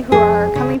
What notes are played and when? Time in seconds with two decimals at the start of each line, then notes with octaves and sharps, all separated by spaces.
0.12 F2 G#4
0.55 C#3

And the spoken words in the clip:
who are coming